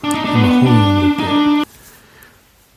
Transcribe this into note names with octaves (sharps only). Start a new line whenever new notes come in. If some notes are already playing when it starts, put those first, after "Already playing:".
D4
D#4
D4
B3
D4
D#4
D4